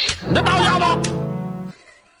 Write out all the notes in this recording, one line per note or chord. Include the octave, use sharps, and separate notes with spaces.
E2 B2 E3 F#3 G3
C#3 E3 F3 A3
F#3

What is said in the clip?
你再打我架子。